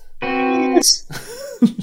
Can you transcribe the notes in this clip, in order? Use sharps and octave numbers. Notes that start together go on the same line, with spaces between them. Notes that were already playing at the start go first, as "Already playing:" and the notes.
C4 F#4 B4